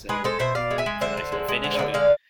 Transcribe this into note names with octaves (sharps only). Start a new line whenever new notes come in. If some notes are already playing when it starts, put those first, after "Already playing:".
G#3 G#4 B4
G#3 A4 C5
B2 C5 E5
B2 D5 F5
G#3
E5 G#5
G#3
D3 C5 E5
D3
G#3
G#3
D3
D3
G#3 D5 F5